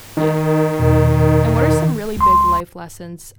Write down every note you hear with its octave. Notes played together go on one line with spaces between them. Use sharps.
D#3
E2 B2
C#2 C6